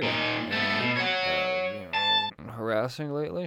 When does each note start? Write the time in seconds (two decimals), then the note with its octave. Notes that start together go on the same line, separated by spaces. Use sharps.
0.03 A#2 D#4
0.52 A3 B3
0.79 B2
0.97 C#5 F#5
1.94 A5